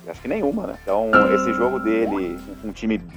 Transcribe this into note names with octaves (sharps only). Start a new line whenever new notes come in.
G3 C4 G4 E6 F6